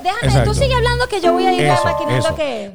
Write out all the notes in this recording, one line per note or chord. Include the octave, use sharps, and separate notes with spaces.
C2 C3
C4 F4 A4
D5 D#5 A5 C6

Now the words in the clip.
Déjame, Exacto. tú sigue hablando que yo voy a ir Eso, maquinando eso. que.